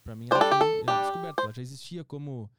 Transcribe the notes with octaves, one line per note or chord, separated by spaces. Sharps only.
G3 D4 C5
A4
G4
A4
G3 D4 G4
C5